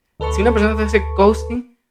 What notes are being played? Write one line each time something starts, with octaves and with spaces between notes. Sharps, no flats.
D2 A4 B4 A5 C#6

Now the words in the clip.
Si una persona te hace ghosting,